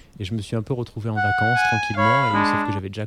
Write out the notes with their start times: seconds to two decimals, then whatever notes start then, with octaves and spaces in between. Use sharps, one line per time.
1.17 F#5
1.56 G#5
1.97 C#5 F5 B5
2.34 G#3 D4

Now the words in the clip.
Et je me suis un peu retrouvé en vacances tranquillement et sauf que j'avais déjà